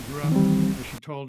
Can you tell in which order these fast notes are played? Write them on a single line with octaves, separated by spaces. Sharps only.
D#3 E3 C4 G3